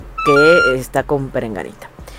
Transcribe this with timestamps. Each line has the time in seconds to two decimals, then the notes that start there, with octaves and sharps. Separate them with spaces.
0.18 E6
0.27 D6
0.36 F6